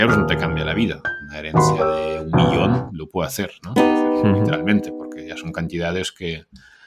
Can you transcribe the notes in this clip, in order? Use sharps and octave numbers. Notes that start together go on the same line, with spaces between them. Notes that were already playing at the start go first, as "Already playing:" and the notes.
D#1 D#6 F6
G6
D#1 G#1 F#4 B5 C6
G4 A#4 C#5 E6
A1 D2 G2 B2
B3 D#4 G4